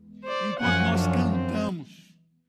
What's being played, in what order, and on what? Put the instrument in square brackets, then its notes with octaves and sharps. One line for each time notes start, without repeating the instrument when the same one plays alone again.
[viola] C5 D5
[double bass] F#2 F3 [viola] F#5 G#5
[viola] C#4 D4
C4